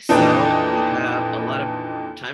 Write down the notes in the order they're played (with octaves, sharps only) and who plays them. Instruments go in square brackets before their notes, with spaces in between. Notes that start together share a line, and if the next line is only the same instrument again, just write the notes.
[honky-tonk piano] F2 A#2 E3 D4 D#4